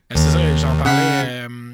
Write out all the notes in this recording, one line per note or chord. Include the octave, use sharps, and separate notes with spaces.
D#2
C#3 F#5 B6